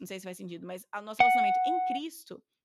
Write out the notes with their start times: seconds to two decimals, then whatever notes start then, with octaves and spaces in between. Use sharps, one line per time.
1.20 F#5